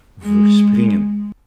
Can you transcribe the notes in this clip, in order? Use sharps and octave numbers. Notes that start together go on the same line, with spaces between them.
G#3